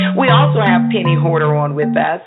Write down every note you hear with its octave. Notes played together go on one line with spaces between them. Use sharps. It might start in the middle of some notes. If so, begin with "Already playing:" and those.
Already playing: F#3
D3
A#3
D3
D3
A#3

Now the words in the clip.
We also have Penny Hoarder on with us.